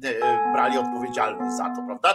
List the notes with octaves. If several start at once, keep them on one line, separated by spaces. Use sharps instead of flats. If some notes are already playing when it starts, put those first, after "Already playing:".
A4 G#5
B3
B3
F#4
A4
B3
B3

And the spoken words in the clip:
brali odpowiedzialność za to, prawda?